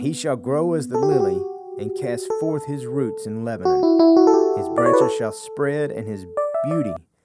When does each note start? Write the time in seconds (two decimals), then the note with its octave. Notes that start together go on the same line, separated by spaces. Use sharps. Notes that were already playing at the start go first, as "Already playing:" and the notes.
Already playing: B3
0.94 A4
1.03 G4
1.12 F#4
1.20 G4
2.30 A4
3.65 F#4
3.83 E4
3.99 E4
4.17 F#4
4.27 A4
4.34 G4
4.78 D5
4.86 C#5
4.93 B4
5.01 A4
6.37 D5
6.54 E5
6.71 D5